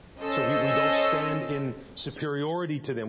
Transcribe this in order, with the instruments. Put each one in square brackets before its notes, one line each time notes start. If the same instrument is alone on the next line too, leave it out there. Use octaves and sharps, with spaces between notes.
[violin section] C#4 A4 C5 D#5 E6